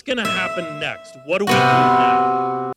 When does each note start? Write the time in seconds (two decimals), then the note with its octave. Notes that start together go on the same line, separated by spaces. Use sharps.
0.25 E5
1.47 C3 B3 F#4